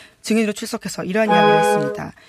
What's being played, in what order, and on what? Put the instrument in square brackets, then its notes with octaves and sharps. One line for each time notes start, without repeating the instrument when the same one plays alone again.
[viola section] G#3 [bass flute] B4 [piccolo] G#5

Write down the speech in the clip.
증인으로 출석해서 이러한 이야기를 했습니다.